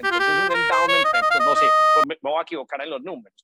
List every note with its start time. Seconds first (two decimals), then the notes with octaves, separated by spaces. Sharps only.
0.03 G4
0.11 F4
0.19 G4
0.50 C5
0.54 A#4
0.71 C5
0.88 C#5
1.04 D#5
1.14 F5
1.22 D#5
1.31 F5
1.40 D#5
1.56 D#5